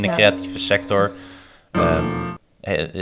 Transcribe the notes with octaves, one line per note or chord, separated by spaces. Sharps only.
E5
F#2
E1 D#2 F3 A3 D6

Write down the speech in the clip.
de Ja. creatieve sector. ehm, eh,